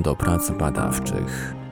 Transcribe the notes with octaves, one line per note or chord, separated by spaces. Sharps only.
D4 D6 F6
G3
C2 D6 F6
C3